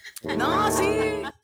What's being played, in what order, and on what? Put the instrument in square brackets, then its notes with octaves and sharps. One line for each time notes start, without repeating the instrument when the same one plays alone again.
[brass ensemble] D#2 A2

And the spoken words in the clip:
No, sí,